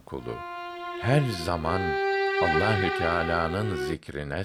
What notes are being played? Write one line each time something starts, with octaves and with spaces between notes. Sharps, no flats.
F4
G4
F#4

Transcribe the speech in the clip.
kulu, her zaman Allahü Teala'nın zikrine